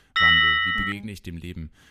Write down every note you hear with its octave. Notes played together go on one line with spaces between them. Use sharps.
E6 A#6 B6 F#7